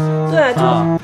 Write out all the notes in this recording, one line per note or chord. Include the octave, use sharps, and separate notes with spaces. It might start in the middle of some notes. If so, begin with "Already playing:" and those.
Already playing: D#3
D#3
E3